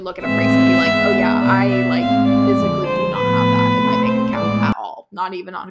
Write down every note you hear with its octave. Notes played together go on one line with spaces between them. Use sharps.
A2 E3 G#3 C4 E5
G#2 G#3 B3
B2 B3 D5
E5
A2 G#3 C4 F5
D5
F2 D3 F3 G#3
C5
A2 F3 B3 B4
B2 A3 C4
C5
A2 E3 G#3 B3 D5